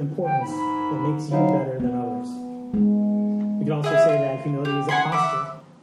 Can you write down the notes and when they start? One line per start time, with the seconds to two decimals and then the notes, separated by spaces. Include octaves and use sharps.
0.23 D3 G5
0.41 G#2 B5
1.31 F#3 D#4 E4 C5 F5
1.80 B3
2.74 G#3
3.84 E4 G#4
4.09 F4
4.65 G4
4.89 F#5 G#5 B5 C6
5.12 E5 F#5 B5 D6